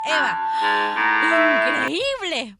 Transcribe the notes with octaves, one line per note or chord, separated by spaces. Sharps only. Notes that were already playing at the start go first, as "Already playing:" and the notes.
Already playing: A5
F#2
G#2
A2 A#5
E5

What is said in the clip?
Eva. ¡Ah! ¡Increíble!